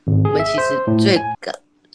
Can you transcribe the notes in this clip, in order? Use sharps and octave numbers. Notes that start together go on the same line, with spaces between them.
G#1
G#4
E5
C5
A2
G#5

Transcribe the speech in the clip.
我们其实最感